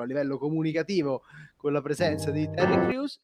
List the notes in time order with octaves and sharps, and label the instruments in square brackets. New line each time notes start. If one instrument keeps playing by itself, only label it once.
[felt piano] G2 D#3 G#5
[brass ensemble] A1 F2 A2 [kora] F#3 G4 A4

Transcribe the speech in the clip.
a livello comunicativo con la presenza di Terry Crews